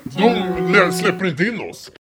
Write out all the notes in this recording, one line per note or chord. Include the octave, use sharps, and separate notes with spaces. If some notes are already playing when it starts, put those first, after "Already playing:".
F#3 C#4
F#4
F3 F#4